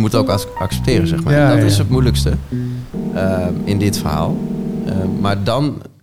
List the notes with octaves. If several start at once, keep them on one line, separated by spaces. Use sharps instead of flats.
C4
B4
A#5
B1
E3
D4
C#2
B2
D#3 E3 F#3 G3 A3 A#3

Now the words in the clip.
moet het ook ac- accepteren, zeg maar. Ja, dat ja. is het moeilijkste ehm, in dit verhaal. Ehm, maar dan